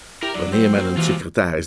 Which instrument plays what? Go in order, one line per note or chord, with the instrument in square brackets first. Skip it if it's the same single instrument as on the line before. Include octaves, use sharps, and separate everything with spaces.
[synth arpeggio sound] E4 [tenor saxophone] G4 [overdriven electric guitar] A#4 A#5
[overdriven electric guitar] F#3 [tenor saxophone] D4
[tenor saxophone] C4
[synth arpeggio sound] A#3 F#4
[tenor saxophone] C3 [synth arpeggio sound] E3 [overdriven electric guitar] G#3 F4